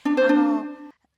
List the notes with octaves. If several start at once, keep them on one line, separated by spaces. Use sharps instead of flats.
D4
C5
D4